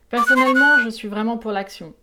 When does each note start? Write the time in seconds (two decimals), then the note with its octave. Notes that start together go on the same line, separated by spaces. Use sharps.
0.17 D6
0.27 F#6
0.36 C6
0.46 C#6
0.55 F#6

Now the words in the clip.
Personnellement, je suis vraiment pour l'action.